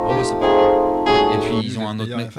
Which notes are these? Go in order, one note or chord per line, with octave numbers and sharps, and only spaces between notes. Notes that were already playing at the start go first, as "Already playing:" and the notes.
Already playing: F3 A3 C4 D#4
G4
F3 A3 C4 D#4 G#4
F#3 A3 C#4 G#4